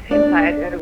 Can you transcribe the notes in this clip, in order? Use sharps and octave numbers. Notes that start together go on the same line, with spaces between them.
D4 D5